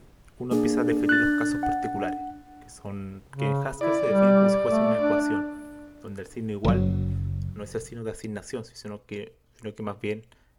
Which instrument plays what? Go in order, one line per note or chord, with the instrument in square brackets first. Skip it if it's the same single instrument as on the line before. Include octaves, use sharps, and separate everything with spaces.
[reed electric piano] A#3 G#4 [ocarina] D4
[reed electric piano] F#6 A6
F#5
[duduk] C#3
[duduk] E4 [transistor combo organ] D5
[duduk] G3
A3
D4
[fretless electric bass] F#1 F#3